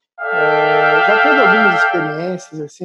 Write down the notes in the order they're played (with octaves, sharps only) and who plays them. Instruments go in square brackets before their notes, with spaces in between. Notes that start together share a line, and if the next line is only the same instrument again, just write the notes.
[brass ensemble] A4 D5 E5 F5 G5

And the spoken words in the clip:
é, já teve algumas experiências, assim,